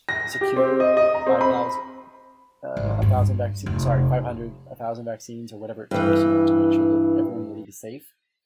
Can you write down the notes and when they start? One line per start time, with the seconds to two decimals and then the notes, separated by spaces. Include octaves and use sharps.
0.09 A#6
0.41 G4
0.56 C4
0.80 D#5
0.97 D#5
1.14 A#5
1.27 C4
1.41 B5
2.77 G#1
3.02 G2
3.66 F1
5.91 G2 E3